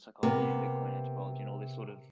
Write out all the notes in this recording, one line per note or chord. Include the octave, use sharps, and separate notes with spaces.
C3 A#3 B3